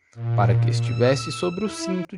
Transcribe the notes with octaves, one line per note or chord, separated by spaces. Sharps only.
A#2
E6
E4